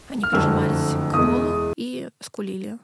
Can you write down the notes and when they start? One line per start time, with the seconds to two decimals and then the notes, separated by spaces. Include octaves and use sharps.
0.23 F6
0.33 F#1 F2 D3 F#3 A3 E6
1.14 E2 B2 G#3 D#6